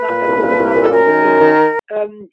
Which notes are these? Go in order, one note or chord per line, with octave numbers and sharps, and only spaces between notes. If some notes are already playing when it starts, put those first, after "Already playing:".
Already playing: B4
A#2
C2
A#2
C2
A#2
A4
F#2 A#4
D#3
F#2
D#3